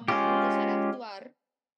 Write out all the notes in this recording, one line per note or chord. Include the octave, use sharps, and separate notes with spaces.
G#3 C#4 F4 G4